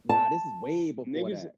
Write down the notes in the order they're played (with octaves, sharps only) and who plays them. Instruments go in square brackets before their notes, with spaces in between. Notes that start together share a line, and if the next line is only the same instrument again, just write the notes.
[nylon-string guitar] A5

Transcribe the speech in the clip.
Nah, this is way before Niggas, that.